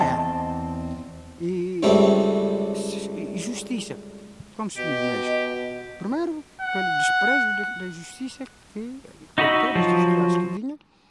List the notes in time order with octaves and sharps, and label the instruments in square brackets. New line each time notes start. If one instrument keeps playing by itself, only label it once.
[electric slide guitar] E2 C4 D#5 A5
[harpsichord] C#2 F#2 G3 A3 C4
[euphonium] B2 [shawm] G4 [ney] D#5
[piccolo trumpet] F#5
[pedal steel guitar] D#4 F#4 D#5 E5 B5
F3 F#3